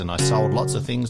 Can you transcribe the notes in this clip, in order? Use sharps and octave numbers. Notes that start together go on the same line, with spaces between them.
F#2 C#3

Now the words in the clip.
and I sold lots of things